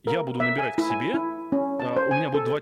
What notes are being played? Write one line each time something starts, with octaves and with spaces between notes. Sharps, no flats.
A#4
E5
G#5
E4
G#5
E4
C#4
A5
C5
G#5
A4